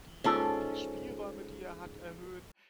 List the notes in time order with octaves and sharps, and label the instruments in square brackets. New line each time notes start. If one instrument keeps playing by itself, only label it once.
[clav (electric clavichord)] G#2 A4 A5 [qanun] C#4 F4 D5